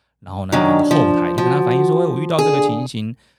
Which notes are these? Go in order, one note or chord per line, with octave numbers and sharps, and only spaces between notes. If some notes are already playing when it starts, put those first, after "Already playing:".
F#2 D#3 F#3 D4
F3
F3 F#4
D3 G#4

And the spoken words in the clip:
然后呢有一个后台就跟他反映说：“哎，我遇到这个情形。”